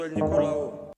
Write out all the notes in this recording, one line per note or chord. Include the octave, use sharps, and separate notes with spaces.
G#2
D#3
F2
G3
D3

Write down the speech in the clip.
ελληνικού λαού.